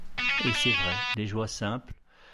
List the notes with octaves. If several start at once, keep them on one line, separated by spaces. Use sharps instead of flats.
B3
C#4
D4
E4
D4
C#4
B3